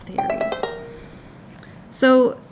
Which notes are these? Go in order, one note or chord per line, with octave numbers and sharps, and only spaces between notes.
G5
E5
E5
C5
A#4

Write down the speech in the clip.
theories. So.